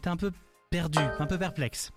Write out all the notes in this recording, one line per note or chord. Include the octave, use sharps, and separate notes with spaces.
G3 A3 D#5 G6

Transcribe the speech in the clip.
T'es un peu perdu, un peu perplexe.